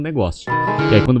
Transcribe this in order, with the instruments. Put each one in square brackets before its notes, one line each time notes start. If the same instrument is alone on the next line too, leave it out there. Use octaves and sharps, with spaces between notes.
[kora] B2 D#3 [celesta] B5 A6
[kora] D#3 G#3 A3
[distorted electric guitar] D3 [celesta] E4 G#4 F6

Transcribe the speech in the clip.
negócio. E aí, quando